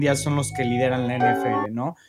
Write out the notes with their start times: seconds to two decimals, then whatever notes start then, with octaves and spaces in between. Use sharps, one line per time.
0.05 G#1 C#7
0.51 F#5
0.84 B4 C#5 G#5
1.20 C#4 G4 A4 F#5 G6
1.33 C5
1.49 D4 C#6 F6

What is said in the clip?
día son los que lideran la NFL, ¿no?